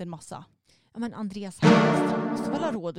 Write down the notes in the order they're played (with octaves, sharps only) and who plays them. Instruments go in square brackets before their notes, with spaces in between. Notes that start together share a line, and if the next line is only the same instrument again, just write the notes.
[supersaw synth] D#3 F#3 A3 A#3 D4